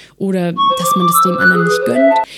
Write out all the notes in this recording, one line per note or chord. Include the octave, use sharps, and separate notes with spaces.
C#6
C5
D6
D6
E6
C5
F#6
G#4
B4
C5
E5
A5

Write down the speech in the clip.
oder dass man das dem anderen nicht gönnt.